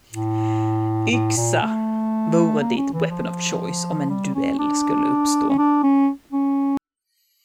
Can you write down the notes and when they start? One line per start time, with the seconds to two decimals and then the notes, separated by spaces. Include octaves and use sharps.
0.13 A2
1.12 A2
1.37 A#2
1.62 A3
2.61 A#3
2.77 C#4
2.93 E3
3.10 F3
4.10 G3
4.35 C#4
4.59 D4
5.50 C#4
5.59 D4
5.83 C#4
6.33 C#4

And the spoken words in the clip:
Yxa vore ditt weapon of choice om en duell skulle uppstå.